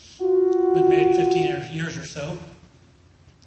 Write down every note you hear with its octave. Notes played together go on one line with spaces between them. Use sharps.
F4 F#4